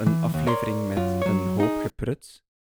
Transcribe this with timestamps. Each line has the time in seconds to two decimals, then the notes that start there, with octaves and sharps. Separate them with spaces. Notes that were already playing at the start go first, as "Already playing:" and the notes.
0.07 E3
0.34 D#2
0.47 A#4 C#5 D5 A#5 C6
0.97 F#2 F4
1.22 F#3 C#5
1.60 D#4 G#4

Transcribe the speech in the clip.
een aflevering met een hoop gepruts.